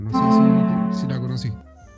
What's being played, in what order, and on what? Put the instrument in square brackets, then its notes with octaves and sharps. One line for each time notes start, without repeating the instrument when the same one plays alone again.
[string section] F#3 A3 [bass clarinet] C4